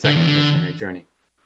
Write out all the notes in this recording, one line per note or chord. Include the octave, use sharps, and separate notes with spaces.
D3
E2
D3